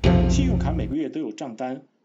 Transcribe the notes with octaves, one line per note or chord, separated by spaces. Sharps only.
B1 F2 C3 F3